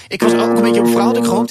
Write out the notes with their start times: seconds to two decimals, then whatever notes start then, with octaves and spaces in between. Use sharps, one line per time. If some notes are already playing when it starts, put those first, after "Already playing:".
0.22 A#2